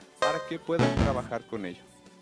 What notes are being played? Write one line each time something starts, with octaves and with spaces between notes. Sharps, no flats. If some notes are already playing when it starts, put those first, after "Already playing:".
C5 D#5
B2 A3 C#4
B1 E2 A2